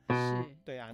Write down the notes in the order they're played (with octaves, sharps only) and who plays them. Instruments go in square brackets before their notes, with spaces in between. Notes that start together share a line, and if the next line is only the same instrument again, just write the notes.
[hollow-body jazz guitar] B2